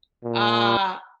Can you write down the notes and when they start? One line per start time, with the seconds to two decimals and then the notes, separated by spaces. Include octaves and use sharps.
0.24 A#2